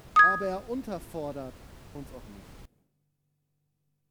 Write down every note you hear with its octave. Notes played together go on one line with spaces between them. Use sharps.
D#6 G#6